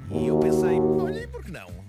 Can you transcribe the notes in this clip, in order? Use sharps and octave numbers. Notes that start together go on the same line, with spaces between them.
D#2 F#4